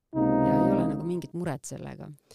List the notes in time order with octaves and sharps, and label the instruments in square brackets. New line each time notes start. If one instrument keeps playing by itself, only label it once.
[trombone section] C#2 C3 A#3 D#4